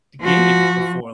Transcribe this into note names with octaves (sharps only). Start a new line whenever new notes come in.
F3 F#4